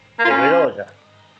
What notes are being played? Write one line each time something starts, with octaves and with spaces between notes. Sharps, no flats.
A#3
F4
C#4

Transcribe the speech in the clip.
de Bedoya.